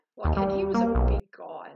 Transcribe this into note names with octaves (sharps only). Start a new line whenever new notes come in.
D#2
G3
A#3
B1